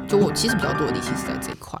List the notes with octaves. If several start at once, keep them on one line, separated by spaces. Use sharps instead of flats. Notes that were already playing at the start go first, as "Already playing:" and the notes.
Already playing: C2
D3
D#2
D#2 G6
F6
D#2
D6
B2
C2
C2